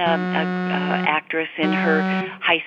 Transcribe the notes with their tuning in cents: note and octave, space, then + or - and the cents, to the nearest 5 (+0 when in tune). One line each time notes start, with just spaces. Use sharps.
F#3 -30
F#3 +35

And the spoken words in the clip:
a, a, a actress in her high